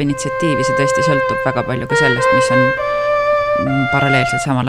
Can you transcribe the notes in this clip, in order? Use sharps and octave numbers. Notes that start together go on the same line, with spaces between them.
C5
A#4
C5
C5
D5
F5